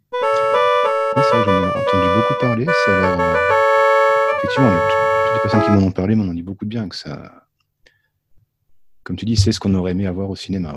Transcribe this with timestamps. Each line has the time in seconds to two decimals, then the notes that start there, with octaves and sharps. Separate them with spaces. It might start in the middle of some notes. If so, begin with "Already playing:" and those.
0.13 B4
0.22 A4 C#5
0.53 B4 D5
0.84 A4 C#5
1.16 A4 C#5
1.31 B4 D5
1.47 B4 D5
1.62 D5
1.75 C#5
1.87 B4 D5
2.40 D5
2.67 B4 D5
3.03 A4 C#5
3.18 A4 C#5
3.34 B4 D5
3.49 A4 C#5
4.28 D5
4.37 C#5
4.47 B4
4.56 A4 C#5
5.52 E4 G#4